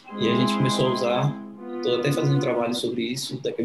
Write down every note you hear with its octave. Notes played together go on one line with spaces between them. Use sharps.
G#3 C4 E4 G#4 C6
B3 F4